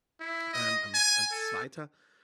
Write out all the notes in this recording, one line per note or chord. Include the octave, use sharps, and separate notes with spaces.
E4
D#5
G#5
A4